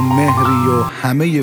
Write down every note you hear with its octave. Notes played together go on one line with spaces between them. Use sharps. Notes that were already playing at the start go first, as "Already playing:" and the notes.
Already playing: G2 G5 A5 A#5 C6
A#5
G2 C6
D6
E6
E3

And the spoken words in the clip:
مهری و همه